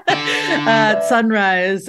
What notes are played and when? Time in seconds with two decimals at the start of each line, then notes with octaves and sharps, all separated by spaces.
0.10 D3 A4
0.88 B4 D5 E5